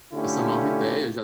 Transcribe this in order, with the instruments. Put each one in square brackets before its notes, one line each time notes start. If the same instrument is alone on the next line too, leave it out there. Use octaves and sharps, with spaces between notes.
[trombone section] D3 A3 C#4 E4 F4 G4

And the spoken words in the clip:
essa nova ideia, já